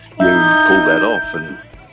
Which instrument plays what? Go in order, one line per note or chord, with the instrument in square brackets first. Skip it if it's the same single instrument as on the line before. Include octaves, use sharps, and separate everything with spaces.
[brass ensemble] D#4 E4 [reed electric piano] E5 [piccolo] G6